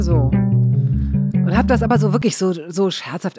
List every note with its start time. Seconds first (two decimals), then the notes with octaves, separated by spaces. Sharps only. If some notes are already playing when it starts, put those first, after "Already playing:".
Already playing: C#2
0.11 B2
0.32 B2 G3
0.52 B2
0.73 C#3
0.93 C#2
1.13 C#3 G3
1.34 C#3 F#3
1.54 D2 G3
1.75 D3
1.95 D3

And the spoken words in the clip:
So. Und habe das aber so wirklich so, so scherzhaft.